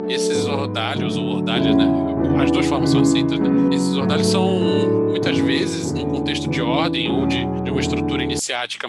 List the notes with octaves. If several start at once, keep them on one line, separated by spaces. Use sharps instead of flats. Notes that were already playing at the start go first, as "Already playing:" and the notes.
Already playing: F#3 A3 D4 A4
G#2 G#3 B3
D3 F#3 A3
E2 C#3 G#3 C#4 E4
E2 C#3 E3 B3 D4
C#3 E3 G#3
C#3 F#3 B3
G#2 F#3 A3
A2 G#3 D4 F#4 A4
F#2 E3 B3 F#4
E2 D3 A3 C#4
C#3 E3 B3 D4
E2 B2 F#3 C#4 G#4
E2 D3 A3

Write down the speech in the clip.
Esses ordalhos ou ordalhas, né? As duas formas são aceitas, né? Esses ordalhos são muitas vezes, no contexto de ordem ou de, de uma estrutura iniciática